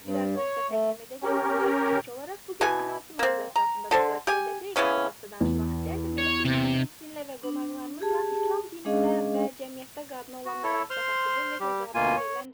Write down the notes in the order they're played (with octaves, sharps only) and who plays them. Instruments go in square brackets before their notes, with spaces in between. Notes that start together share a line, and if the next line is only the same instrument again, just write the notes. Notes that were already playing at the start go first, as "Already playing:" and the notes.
[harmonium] G2
C#5
A3
[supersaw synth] C#4 G4 A#4
[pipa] B2 E3 G#5
A#3 C4
A#5
D3 A4 C5
G4 G#5
C#3 E3 B3 C#4
[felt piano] E2
[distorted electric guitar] C#5
C3
[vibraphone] D4
G4 G#4 A5
G#3 C#4 D4 G#4 D#5 F5
[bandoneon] F#4
E4 A4 C#5
C5 C6 F6
G3 G4
D2 B2 A#3 F4 G#5
C#5